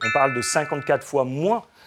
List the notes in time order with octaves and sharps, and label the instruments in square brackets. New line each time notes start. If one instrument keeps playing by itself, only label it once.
[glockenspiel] E6 F#6 A6 C7 D7 E7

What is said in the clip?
On parle de 54 fois moins